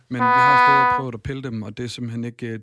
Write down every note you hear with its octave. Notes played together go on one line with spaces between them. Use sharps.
B3